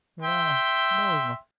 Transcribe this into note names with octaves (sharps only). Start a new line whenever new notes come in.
E5 G5 C6